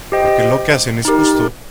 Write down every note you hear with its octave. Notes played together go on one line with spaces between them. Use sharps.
G4 C5 D#5 G5
D#4 G4 A#4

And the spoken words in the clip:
Porque lo que hacen es justo